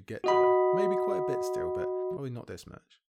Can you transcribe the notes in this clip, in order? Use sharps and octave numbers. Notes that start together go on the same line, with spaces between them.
F#4 D#5 B5